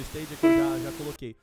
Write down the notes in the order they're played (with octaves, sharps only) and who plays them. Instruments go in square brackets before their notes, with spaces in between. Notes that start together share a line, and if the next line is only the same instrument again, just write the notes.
[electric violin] E4